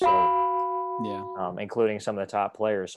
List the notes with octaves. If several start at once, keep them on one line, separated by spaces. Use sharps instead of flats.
F#4 F5 B5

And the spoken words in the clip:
So, yeah, um, including some of the top players.